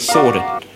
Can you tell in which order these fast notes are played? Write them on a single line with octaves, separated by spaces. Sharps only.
F5 A#4 D5 F#4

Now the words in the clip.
sorted,